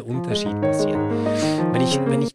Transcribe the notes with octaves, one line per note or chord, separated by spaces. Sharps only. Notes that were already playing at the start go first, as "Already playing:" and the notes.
F3
G#3
G#2
D#3 C#5
G#3
G#2
A#3
D#4
D#3
F3
C4
C#3
A#3